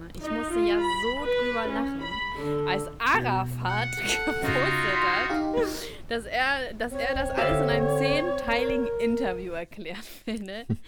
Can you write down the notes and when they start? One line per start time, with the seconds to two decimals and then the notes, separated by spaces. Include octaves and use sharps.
0.21 D#4
0.51 F4
0.83 B5
1.19 B4
1.69 C#4
2.01 B5
2.37 D3
3.14 B2
3.68 F#5
4.09 A4
4.43 C#3 D#4 F4 F#4
4.90 C6 B6
5.29 D#4 G4 F5
6.91 C4 C#5
7.37 D3 G4 E5 F5
8.50 A#4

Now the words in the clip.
Ne? Ich musste ja so drüber lachen, als Arafat gepostet hat, dass er, dass er das alles in einem zehnteiligen Interview erklärt finde.